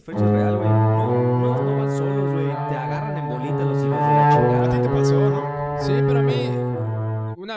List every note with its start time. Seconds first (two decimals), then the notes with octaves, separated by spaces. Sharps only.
0.13 G#2
0.61 A2
1.07 B2
1.56 C#3
2.50 D3
3.44 C#3
3.92 D3
4.39 B2
4.87 C#3
5.34 D3
5.81 C#3
6.29 B2
6.76 A2